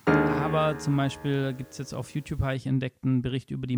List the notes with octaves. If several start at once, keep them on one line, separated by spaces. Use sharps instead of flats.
D#2 D3 G#3 F6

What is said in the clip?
Aber zum Beispiel gibt es jetzt auf YouTube, habe ich entdeckt, einen Bericht über die